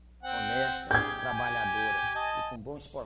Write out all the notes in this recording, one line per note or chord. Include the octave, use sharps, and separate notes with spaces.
C4 F#5 G5
G4 G#4 G6 G#6
G#5
D#5 A5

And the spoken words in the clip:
honesta, trabalhadora e com bons